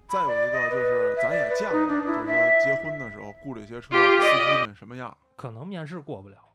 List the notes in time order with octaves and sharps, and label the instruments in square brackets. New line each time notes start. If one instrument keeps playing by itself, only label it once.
[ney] B5
D5
D#5
B4
E5
D5
B4
D#4
D4
E4
E5
[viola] F4 G4
D5 D#5